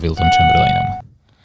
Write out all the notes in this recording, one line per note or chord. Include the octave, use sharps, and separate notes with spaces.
F#5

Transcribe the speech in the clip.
Wilton Chamberlainom.